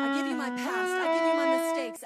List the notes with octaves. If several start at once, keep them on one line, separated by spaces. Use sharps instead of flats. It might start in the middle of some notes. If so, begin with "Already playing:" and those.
Already playing: C#4
B3
F#4
E4